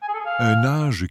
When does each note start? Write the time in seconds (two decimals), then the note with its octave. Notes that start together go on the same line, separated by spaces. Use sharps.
0.02 G#5
0.08 G#4
0.14 A4
0.20 G#4
0.25 F5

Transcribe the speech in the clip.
Un âge